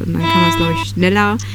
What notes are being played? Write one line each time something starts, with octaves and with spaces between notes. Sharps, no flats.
E4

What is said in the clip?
Und dann kann man es, glaube ich, schneller